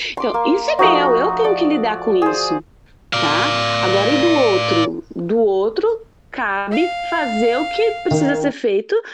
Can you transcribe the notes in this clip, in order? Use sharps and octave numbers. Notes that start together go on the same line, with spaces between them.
C6 D6
A#3
F3 A3 D#4 F#4
D5
G#4 C5
D5 F5
F5
D#3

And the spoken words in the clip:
Então, isso é meu, eu tenho que lidar com isso, tá? Agora, e do outro? Do outro, cabe fazer o que precisa ser feito